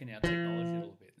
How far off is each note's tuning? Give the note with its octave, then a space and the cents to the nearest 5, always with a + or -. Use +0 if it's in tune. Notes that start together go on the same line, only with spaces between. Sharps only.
F3 -45